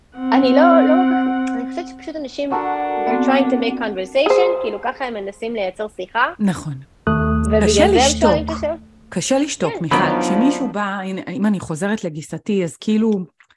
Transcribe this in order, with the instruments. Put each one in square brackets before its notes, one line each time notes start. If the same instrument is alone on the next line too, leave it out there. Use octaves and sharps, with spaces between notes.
[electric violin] C4 F#5
[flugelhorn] D4 [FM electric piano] F#4 A4 A#4 [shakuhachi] F#5
[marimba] B3 C4
[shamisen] G#4 C5
[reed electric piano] D#2 A3 D#6 F#6
[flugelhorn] F3 [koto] F#3 B3 [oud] D4 D#4 A#4 [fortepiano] B5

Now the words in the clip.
אני לא, לא כל כך... אני חושבת שפשוט אנשים, they're trying to make conversation, כאילו ככה הם מנסים לייצר שיחה. נכון. קשה לשתוק. קשה לשתוק, כן. מיכל. כשמישהו בא, אם אני חוזרת לגיסתי, אז כאילו,